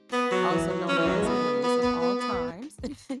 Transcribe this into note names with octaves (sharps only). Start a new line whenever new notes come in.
B3
F#3
E3
F#3
C#4
E3
F#3
G#3
B3
B3
B3
B3
B3